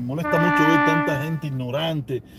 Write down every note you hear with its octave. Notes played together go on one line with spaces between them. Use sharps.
D4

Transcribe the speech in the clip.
molesta mucho ver tanta gente ignorante,